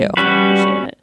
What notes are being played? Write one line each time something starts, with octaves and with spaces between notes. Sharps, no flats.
G3 C#4 F#4 B4